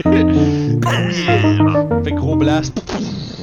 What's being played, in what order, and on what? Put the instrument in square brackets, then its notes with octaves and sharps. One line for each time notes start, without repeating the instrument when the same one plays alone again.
[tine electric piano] F2 D#4 D#5
D3
A#2
F3
G#2 F4 F5
D#4 D#5
D#3 D#4 D#5
D4 D5
F2 A#3 A#4
D4
C3
D#4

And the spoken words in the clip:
Oh yeah! Fait gros blast.